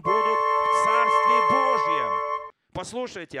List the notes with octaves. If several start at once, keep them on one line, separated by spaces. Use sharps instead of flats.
A4 D5 C6 C#6